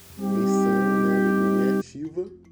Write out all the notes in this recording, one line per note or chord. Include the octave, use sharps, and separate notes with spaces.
G3 C4 D#4 G4